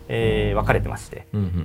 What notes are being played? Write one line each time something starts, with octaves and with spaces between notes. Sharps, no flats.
G#1 G3